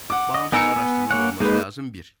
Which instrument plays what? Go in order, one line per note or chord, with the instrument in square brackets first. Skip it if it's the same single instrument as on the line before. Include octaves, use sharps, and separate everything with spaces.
[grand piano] F#5 D6
[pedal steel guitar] D#5
[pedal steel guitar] B3 D#4 A#4 [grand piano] G#5 E6 C#7
[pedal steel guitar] B3
A#3 C#5 F#5
[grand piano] G#3 B4 [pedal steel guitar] A#3 D#4